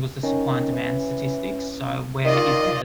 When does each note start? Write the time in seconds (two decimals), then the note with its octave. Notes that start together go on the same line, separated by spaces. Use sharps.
0.23 D#3 C#4
0.73 E3
2.25 D#3 F4 D5 D#5